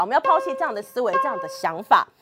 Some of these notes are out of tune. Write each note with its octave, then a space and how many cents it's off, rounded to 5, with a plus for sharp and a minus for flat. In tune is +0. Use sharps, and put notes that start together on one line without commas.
C5 +35
C5 +40